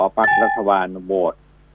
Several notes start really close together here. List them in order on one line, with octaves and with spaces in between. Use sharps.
A6 G#5 G5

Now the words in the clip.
พักรัฐบาลโบส